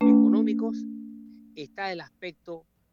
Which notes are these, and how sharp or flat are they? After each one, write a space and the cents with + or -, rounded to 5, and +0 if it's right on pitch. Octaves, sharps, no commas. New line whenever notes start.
A3 +40 D4 -45 B4 +0